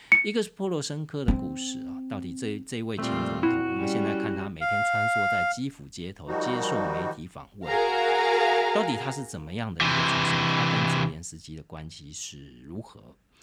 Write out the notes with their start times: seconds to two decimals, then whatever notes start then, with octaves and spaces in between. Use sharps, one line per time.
0.12 C#7
1.28 C4
2.99 A#2 G3 A3 C4 F4
3.43 E4 F#4
3.76 G3 C#4
4.61 F5
6.28 D#3 F3 G3 D#4 F#4
7.66 F#4 G#4 A#4 F5 A#5
9.81 C3 E3